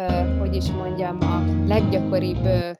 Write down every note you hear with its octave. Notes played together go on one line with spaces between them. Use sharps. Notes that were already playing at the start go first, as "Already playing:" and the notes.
D#2 C#3 G#3 C4
F#2 D#3 F#3
F2 D#3 A#3 C#4
G#2 D#3 G#3 C4
C2 A#2 F3